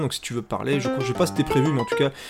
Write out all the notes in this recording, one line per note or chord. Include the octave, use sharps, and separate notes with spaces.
G3
C4
G4
G2
D#3
A4
D#3
B5
A#4